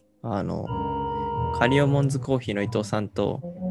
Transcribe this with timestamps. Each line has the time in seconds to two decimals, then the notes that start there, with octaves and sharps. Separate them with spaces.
0.67 C#2 F#2 D3 A#4 A#5 B5
1.33 E2 G2 B2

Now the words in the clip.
あの、カリオモンズコーヒーの伊藤さんと、